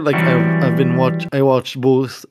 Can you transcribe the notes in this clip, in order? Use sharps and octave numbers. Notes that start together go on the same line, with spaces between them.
E3 F#3 G3 C4 C#4 F#4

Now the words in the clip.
Like I've I've been watch I watched both.